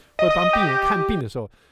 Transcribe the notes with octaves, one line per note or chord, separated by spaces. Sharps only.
D#5
D#5
D#5
G4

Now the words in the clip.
或者帮病人看病的时候。”